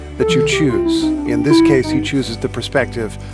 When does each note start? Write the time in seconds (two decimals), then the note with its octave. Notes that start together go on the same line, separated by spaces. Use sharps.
0.21 A4
0.52 G4
0.69 F4
0.85 E4
1.02 D#4
1.18 D4
1.50 E4
1.84 D#4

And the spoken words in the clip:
that you choose. In this case, he chooses the perspective